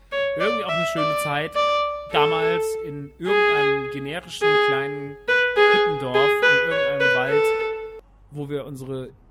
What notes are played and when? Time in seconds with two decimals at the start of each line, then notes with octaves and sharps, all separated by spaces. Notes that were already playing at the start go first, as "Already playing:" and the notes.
0.12 C#5
0.40 D5
0.69 E5
0.98 D5
1.55 D5
2.13 A4
3.28 G#4
4.42 G#4
5.28 B4
5.57 G#4
6.14 G#4
6.43 B4
6.71 C#5
7.00 B4
7.29 A4